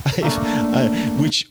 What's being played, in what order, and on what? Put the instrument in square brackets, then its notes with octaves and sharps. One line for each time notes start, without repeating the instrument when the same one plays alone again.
[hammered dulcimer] A3 A#3 D4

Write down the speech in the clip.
Uh, which,